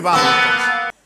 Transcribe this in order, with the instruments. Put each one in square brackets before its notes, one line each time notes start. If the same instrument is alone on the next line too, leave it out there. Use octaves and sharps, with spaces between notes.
[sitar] A#3 B3 [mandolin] A5 E6